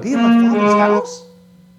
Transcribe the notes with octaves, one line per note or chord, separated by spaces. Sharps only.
A#3
G#3